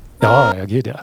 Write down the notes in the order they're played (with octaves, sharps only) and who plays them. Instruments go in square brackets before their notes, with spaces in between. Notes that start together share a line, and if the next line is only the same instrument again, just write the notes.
[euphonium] C4 [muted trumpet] A#4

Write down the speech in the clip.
ja, ja gud ja.